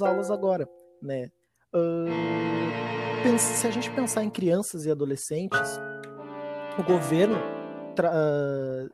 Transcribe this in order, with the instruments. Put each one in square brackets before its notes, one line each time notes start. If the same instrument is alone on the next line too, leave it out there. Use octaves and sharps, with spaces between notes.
[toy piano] F4 B4 C5 D5 F#5 G#5
[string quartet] A#2 D3 F3 A3 A#3
[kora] C#3 A3 [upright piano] D#6 F#6
[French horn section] G3 D4
[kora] E3 A#3 D#5
[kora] A3 C4 C#4 [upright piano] A4